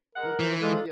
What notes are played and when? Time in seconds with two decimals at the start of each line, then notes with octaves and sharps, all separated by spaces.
0.15 G#3 A#4 F#5
0.40 E3 C5
0.61 G#3 D4 D#4 F4 A4